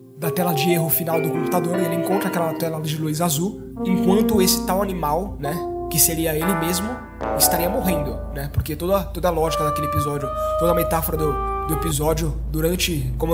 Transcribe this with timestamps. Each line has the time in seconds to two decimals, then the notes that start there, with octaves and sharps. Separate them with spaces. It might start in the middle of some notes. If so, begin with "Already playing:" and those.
0.24 G#4
0.40 G5
0.54 F#4
0.69 E5
1.12 C4 G4 A4 D7
1.34 A#3 F4
1.73 E4 G4 D5 E5 B5
2.10 D#4 A#4 B4 A#5 B5
3.77 A#3
5.45 F4
6.42 E3 D4
7.21 C#2 A2
7.42 F#5
7.87 D5
9.46 D5
10.22 D#5
11.16 G4
11.71 G#4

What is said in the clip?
da tela de erro final do computador, e ele encontra aquela tela de luz azul, enquanto esse tal animal, né? Que seria ele mesmo, estaria morrendo, né? Porque toda, toda a lógica daquele episódio, toda a metáfora do, do episódio, durante, como